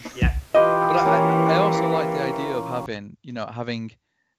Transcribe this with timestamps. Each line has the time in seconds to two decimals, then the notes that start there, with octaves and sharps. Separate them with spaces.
0.55 E3 F4 G4 B4 D#5
1.05 A#3 C#4